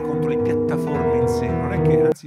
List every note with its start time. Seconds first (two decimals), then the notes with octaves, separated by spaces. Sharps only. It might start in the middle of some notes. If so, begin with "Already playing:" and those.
Already playing: D#2 B3 C#4
0.12 D#3
0.39 G#2
0.67 E3
0.87 B3
0.94 E2 A#3
1.21 B2
1.48 E2
1.76 D#3